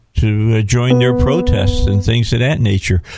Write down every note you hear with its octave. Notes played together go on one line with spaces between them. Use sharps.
B3